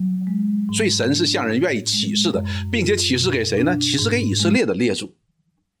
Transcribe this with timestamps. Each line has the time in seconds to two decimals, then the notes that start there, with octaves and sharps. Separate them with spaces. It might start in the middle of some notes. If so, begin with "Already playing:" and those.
Already playing: F#3
0.27 G#3
0.69 G#2
1.09 D4
1.51 A2
1.93 G#3
2.33 F#2
2.75 F4
3.16 B2
3.57 D4
3.99 G#2
4.40 G#3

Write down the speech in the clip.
所以神是向人愿意启示的，并且启示给谁呢？启示给以色列的列祖，